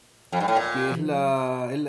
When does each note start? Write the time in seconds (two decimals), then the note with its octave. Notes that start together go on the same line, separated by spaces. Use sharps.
0.32 F2
0.40 G2
0.48 A2
0.56 A#2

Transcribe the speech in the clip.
Que es, la,